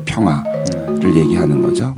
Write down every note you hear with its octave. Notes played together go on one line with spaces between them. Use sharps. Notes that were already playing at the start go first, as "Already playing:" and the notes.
Already playing: D#3
A3 F5
D#5
D#3 C#5
A3 F#4
D#4
A3 F4
F#4
F#3 F4
F#4